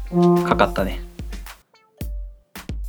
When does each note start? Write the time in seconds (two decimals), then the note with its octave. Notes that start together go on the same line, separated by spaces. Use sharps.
0.12 F3